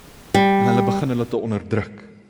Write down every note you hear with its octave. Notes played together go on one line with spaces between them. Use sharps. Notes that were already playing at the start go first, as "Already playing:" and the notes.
G3